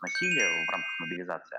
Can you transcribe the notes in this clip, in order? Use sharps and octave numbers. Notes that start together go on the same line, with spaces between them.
C#7
G6
D#7
F7
C7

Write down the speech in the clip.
насилия в рамках мобилизации,